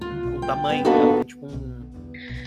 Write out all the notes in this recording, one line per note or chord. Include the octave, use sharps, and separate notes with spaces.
F4
G5
B3
A#3 B3 D4 D#4 F#4 A4